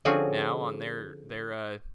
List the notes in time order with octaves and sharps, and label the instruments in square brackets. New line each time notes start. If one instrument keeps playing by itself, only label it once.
[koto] D3 F3 C4 C#4 F#4 G#4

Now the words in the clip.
now on their their uh,